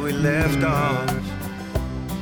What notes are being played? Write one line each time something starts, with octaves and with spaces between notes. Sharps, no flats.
D#3
C#3
C3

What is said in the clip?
we left off.